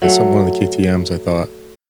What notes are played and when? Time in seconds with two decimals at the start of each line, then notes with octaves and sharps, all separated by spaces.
0.02 F#3 A3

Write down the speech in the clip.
There's some one of the KTM's I thought